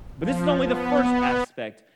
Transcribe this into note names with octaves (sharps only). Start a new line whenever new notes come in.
F3
B3
B3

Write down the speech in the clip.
But this is only the first aspect